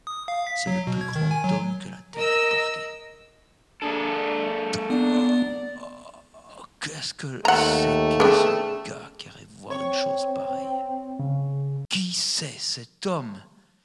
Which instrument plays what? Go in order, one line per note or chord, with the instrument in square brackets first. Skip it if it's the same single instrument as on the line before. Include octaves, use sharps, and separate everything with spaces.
[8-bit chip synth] D#6
F5
B6
F#3
B2
G#6
D#3
G#5
F#3
[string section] A#4 D#5 E6
[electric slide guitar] A#3 G#4 A4 [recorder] D4
[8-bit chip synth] B3 [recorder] D4
[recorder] D5
[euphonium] D#2 [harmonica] A3 [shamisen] F#5 A#5
[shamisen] B3 D4 [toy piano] C#4 G#4
[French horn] C4 [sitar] C#5
[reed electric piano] C#3